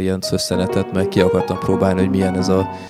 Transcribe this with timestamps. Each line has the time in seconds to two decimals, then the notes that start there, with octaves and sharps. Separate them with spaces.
0.23 D#5
0.53 A#3
0.69 F#4
0.98 G3
1.18 A#4
1.40 G#5
1.55 C#6
1.71 A#3
2.00 C3
2.21 F#5
2.39 F#2
2.59 A5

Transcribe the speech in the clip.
ilyen szösszenetet, meg ki akartam próbálni, hogy milyen ez a